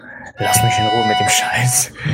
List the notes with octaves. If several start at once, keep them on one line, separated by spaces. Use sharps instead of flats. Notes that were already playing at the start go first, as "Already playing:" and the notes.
F#5 B5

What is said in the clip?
Lass mich in Ruhe mit dem Scheiß.